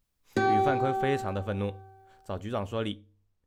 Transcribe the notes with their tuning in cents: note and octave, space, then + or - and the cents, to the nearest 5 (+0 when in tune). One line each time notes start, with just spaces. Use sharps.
G4 -30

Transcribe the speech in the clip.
宇范坤非常的愤怒，找局长说理。